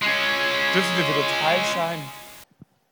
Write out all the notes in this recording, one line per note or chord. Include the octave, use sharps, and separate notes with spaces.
G#3 C#4